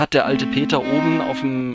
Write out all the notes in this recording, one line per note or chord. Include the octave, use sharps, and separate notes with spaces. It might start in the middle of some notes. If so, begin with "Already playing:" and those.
A3 C4
C4 D#4